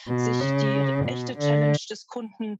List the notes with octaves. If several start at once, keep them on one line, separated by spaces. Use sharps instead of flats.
B2
C#3
B2
D3